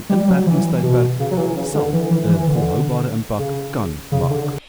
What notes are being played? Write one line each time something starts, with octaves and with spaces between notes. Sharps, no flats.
G3
F#3
E3
B2
C#3
F#3
E3
C#3
D3
E3
E3
E3
D3
C#3
C#3
D3